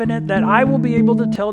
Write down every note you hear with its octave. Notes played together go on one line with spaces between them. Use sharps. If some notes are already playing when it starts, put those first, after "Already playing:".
D#3
A3
D#3
A3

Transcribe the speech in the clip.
in it that I will be able to tell